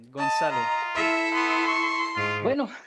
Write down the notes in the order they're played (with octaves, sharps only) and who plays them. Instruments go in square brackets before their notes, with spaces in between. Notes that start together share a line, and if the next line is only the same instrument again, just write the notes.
[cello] D#5 [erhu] A5
[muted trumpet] F4 [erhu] A#5
[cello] E4 A4 [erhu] E5
[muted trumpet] B3 [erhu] C6
[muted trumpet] C#6
[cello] G#2 [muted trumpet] F4